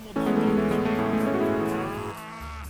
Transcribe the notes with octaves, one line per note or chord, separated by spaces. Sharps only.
E3 A3 C#4
G#3 B3
E3 A3
G#3
E3 A3
G#3 B3
A2
A3
A2 A3
A3
A2
A3 C#4
F#4
A2 E4 G#4
E3
A2